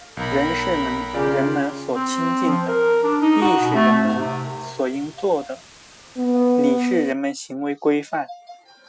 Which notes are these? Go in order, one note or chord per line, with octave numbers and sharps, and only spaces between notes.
B1 A#4 B5
C#3 F4 G4 D5
C4
F3
A#4
D4
D#4
F#4
B2
A3
G#2
C3
B3